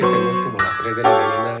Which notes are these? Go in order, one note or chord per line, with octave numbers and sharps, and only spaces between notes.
F#3 B3 C5 C6 C#6
D6 E6 F#6 G#6 A#6
F4 G4 A4 C#5 C#6 D6